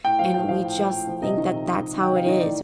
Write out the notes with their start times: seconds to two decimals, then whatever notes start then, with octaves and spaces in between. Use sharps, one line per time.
0.04 A2 G5
0.19 F3 F5
0.34 A2 G5
0.49 F3 F5
0.64 A2
0.78 F3
0.92 A2
1.07 F3
1.22 C3 D#5
1.37 D#3
1.52 C3
1.67 D#3
1.82 C3
1.97 D#3
2.03 G5
2.12 C3 F5
2.26 D#3 D#5
2.40 A2 D5